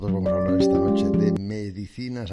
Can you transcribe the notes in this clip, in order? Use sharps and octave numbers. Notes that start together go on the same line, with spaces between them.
F#3
D5
C#4
G4
F4
G#3
F3